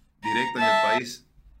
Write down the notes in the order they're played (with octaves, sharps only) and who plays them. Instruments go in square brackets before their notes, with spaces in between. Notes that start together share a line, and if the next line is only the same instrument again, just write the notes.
[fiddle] A#5
E5 A5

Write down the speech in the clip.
directa en el país,